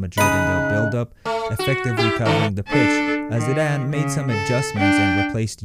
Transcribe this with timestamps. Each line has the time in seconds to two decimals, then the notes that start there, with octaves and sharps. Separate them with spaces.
0.18 C#3 D#4 B5 D#6 F#6
1.25 A3
1.59 F#4
1.97 E4 G4
2.25 D3 D#3 A3
2.68 D4 A4
3.37 D#3
3.91 C#3
4.29 A4
4.78 D4 G5